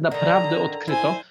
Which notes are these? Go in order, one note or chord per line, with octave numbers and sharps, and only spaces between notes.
D3 D#3 A#5
E4 C5 G#5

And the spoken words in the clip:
naprawdę odkryto,